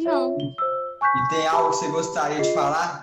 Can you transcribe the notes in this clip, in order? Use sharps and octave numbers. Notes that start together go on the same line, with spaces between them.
F4 C#5 E5
G7
C5 E6
G#5 C#6 F#6 G6 B6
G4 A5 B5
F4 G#4 D#5 C7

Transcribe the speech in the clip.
não. E tem algo que você gostaria de falar